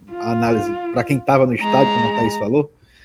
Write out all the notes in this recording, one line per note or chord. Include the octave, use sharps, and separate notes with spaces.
F4
G#3 A#5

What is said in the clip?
a análise para quem estava no estádio, como a Thaís falou,